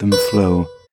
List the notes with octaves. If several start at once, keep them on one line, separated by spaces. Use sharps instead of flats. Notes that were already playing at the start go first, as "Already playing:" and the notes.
B4